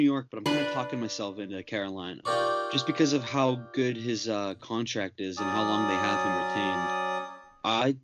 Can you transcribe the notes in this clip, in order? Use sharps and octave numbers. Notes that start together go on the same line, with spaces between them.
D4 B4
D#4 F4 G4 A#4 D5 C#6
F#3 C#4 D5 D#6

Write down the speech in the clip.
York, but I'm kind of talking myself into Carolina just because of how good his uh, contract is and how long they have him retained. I